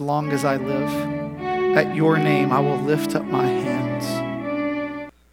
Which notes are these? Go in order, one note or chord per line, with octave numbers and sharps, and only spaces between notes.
E2 D3 A3 C#4 C#5
D4 D5
F#4
D3 G#3 D4
F#4
F#4
E4
B2 G#3 C#4 E4 F#4
D4 D5
E4 E5
D4 D5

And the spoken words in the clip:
long as I live. At your name I will lift up my hands.